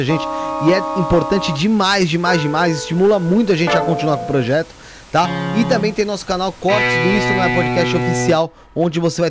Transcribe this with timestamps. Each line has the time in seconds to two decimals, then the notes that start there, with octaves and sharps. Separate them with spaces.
0.08 C#4 D#4
2.26 A4 B4
3.67 F3 B3 D4 A4 E6
5.24 C#3 F3
6.70 B2 B3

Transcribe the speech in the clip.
a gente e é importante demais, demais, demais, estimula muito a gente a continuar com o projeto, tá? E também tem nosso canal Cortes do Isto Não É Podcast Oficial, onde você vai